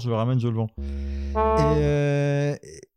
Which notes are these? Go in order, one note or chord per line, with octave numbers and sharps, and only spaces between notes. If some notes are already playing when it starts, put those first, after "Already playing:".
C#2
A3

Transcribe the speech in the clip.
je le ramène, je le vends. Et, euh,